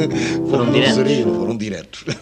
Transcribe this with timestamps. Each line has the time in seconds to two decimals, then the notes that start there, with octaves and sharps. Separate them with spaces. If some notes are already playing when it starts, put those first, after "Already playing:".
Already playing: C3 E3 G3
0.12 E2
0.30 E3
0.48 F3
0.68 D4
0.86 A3
1.05 A4
1.24 F3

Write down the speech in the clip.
Foram Como não diretos. seriam, foram diretos.